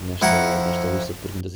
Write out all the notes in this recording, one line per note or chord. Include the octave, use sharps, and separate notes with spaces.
F2 E4 F#5 A#5